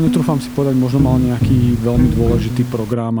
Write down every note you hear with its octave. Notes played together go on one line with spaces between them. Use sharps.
B3
D2 B2 D#3
F1 G#2 B2 D3
F1 C#2 A#2 D#3
A#1 G#2 C3 E3
B2